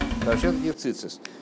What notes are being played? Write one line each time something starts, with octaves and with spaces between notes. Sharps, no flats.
C#4
B3
B3
B3
C4